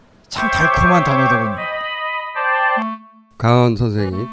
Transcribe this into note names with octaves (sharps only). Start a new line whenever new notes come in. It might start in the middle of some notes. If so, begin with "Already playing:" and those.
C5 C#5 E5 G5 C#6 D6
D#5 B5
C5 D5 G5 A5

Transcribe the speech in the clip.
참 달콤한 단어더군요. 강원 선생이